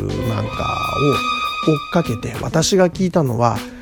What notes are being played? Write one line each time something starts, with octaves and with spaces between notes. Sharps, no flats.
C4 B4
D6 D#6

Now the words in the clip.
なんかを追っかけて私が聞いたのは